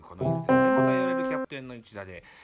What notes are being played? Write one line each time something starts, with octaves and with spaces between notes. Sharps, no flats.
C3 E3
C2 C4
C3